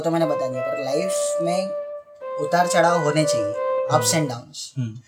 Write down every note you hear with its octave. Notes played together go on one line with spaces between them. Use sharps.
C5
E5
D5
C5
C5
B4
D5
C5
B4